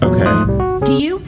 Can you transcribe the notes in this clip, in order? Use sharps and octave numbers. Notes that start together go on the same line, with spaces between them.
E2 A#2 F#3
G#2 F3 A3 C6 D#6 F#6
C2 A2 G3
F#4
C#3 C#4 G#4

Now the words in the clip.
Okay. Do you?